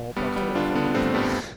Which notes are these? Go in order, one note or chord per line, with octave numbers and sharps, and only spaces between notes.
G2 G3 B3
G2 G3 B3
D3 D4 F4
D3 B3 D4
G2 A3 C4
G2 G3 B3